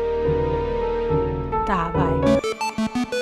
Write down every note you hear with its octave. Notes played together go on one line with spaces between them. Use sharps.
D#2 C#3 F#3 B4
B4
A4
D#2 C#3 F#3 A4
A4
D#2 C#3 F#3 B4
C#4 C#5